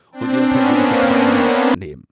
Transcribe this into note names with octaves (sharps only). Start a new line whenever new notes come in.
C4 D4
B3 C#4
A#3 C4